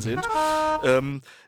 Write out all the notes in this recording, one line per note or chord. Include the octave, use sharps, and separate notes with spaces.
F#4
A#4
A4
D#4